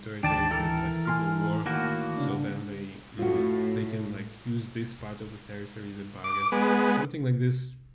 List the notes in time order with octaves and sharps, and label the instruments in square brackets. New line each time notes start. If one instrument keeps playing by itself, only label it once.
[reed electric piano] D2 D#3 G5 [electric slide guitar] D4 D5 A5
[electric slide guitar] E3 A4 A#4
[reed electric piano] G#5 C6 F6
[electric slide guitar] A2 A#3 F#4 [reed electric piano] D#3
[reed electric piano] C#3 D4
[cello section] A2 [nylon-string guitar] F4 F#4
[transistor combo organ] D6
G#3 B3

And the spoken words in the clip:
territory with like civil war. So then they mm, they can like use this part of the territory as a bargain. Something like this